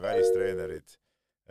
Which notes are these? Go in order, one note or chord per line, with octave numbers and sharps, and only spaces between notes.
F#4 A#4 D5 F5